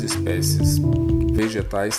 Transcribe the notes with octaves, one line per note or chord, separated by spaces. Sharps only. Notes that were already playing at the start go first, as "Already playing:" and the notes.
Already playing: C#3 E4
F#2
D3
E2 D4
B2 E4
C#2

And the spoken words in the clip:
espécies vegetais